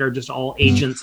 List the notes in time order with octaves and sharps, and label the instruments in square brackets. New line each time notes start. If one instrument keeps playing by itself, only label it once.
[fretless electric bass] G2 [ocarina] B3